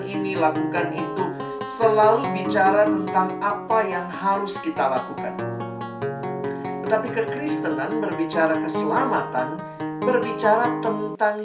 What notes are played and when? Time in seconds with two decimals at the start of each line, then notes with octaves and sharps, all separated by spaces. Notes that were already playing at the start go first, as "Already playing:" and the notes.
Already playing: C3
0.14 D#3
0.35 C3
0.55 D#3
0.77 C#3
0.98 C4
1.18 C#3
1.40 C4
1.61 C4
1.82 C#3
2.03 C#3
2.24 F#3
2.45 G#2
2.66 G#2
2.86 G#2
3.07 F#3
3.29 F#3
3.50 F#3
3.70 F#3
3.91 C4
4.13 C#4
4.34 F4
4.55 C#4
4.76 F#3
4.97 C#4
5.17 F#3
5.39 A#2
5.60 C#4
5.81 C#4
6.02 C#3
6.23 F#3
6.44 C#3
6.64 F#3
6.86 C#3
7.08 C#3
7.28 C#3
7.48 D#3
7.71 D#4
7.91 D#3
8.11 D#3
8.33 G#3
8.54 D#3
8.75 G#3
8.96 D#3
9.17 D#4
9.38 D#4
9.59 D#4
9.80 D#3
10.02 G#3
10.22 C4
10.44 G#3
10.64 D#3
10.86 G#3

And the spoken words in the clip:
ini, lakukan itu. Selalu bicara tentang apa yang harus kita lakukan. Tetapi kekristenan berbicara keselamatan, berbicara tentang